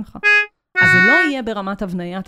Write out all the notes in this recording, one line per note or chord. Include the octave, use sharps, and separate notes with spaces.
G#4
F#4